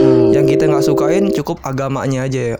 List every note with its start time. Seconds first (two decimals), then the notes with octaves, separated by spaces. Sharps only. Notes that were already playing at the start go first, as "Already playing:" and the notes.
Already playing: E4 G4 C5 D#5
0.32 E4
0.79 G4 C5 D#5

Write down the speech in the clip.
Yang kita nggak sukain cukup agamanya aja.